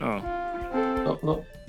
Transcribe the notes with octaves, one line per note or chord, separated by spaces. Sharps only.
F4
C4 A4